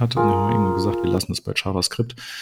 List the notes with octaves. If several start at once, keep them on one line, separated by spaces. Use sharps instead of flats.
F4 G#4 A#4